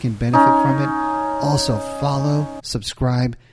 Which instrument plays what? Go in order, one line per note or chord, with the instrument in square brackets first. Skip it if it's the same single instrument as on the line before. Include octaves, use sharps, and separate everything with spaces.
[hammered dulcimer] C#4 D#4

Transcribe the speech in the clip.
can benefit from it also, follow, subscribe,